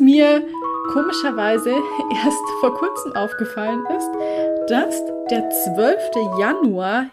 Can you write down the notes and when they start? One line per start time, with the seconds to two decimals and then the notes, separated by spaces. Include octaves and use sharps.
0.14 E4
0.37 E4
0.54 B5
0.62 B4 C#6
0.74 D#6
0.85 E4 E6
0.98 F#6
1.02 E6
1.08 E4
1.32 B4
1.38 F#6
1.55 D#4 D#6
1.72 B5
1.78 G#4
1.91 A5
2.02 D#4
2.08 A5
2.26 G#4 B5
2.44 C#6
2.49 G#4
2.62 B5
2.72 C#5
2.79 C#6
2.96 B4 D#6
3.14 G#6
3.20 B4
3.32 F#6
3.44 B4
3.67 G#4 B5
3.85 F#5
3.91 E4
4.14 G#4
4.20 D#5
4.37 E4 D#5
4.61 B4
4.72 E5
4.84 E4
5.09 B4
5.26 E4 F#5
5.43 E5
5.56 B4
5.61 F#5
5.79 A4 E5
5.96 E5
6.03 F#4
6.14 B5
6.26 C#5
6.32 C#6